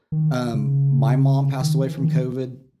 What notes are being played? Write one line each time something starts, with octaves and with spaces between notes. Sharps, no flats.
D#3
C#3
D#3
E3
D#3